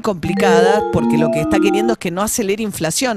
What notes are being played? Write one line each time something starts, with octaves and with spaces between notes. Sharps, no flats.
G3
A#4
A4
G#5
F4
A#3
E5
D#4
F4
G5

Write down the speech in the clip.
complicadas porque lo que está queriendo es que no acelere inflación.